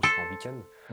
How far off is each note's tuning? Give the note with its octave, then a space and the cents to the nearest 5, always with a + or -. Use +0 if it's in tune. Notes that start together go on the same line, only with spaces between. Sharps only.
A4 +0 C5 +0